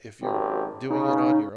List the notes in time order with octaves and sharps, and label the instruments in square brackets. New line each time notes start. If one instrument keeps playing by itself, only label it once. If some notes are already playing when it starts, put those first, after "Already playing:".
[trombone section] G#1 F#2 G4
[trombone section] C#3 [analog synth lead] D#4